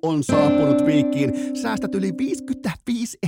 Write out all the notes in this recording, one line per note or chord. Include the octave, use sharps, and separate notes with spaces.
C4 D4